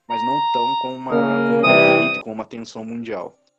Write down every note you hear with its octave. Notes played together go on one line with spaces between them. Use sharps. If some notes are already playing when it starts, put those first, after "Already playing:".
A#5
C#3 A#3 C#4 A#4
C3 E3 G3 D#6